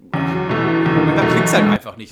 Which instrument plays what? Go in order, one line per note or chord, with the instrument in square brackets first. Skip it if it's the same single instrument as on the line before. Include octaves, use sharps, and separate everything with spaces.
[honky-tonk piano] E2 [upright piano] C#4
[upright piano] F#3
[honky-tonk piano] B2 A3 [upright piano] E3
[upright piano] E3
[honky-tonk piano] E2 [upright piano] E3
[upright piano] D#3
E3
[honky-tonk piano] B2 A3 [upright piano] F#3
[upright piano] G#3